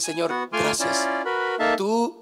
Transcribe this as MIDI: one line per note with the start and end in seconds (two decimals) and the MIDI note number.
0.04 0.24 80
0.29 0.43 59
0.29 0.43 66
0.29 0.43 78
0.53 0.72 57
0.53 0.72 65
0.53 0.72 80
0.53 0.72 84
0.53 0.72 86
0.53 0.72 89
0.80 1.22 61
0.80 1.22 64
0.80 1.22 65
0.80 1.22 74
1.25 1.55 66
1.25 1.55 70
1.25 1.55 71
1.25 1.55 83
1.59 1.74 58
1.59 1.74 63
1.59 1.74 69
1.59 1.74 76
1.59 1.74 77
1.59 1.74 81